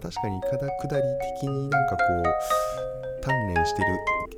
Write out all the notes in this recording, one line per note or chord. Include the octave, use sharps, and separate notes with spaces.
F#5 A#5
C#5
F#5
C#5
F#5
G#4
F5 F#5 F6
C5 F5 F6
D#5 F#5 D#6
C5 D#5 D#6
C5
C5
D#5 A#5 A#6
G#4 G#5 G#6
D#5 A#5 A#6
D#5 C6 C7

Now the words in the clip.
確かにいかだ下り的になんかこう鍛錬してる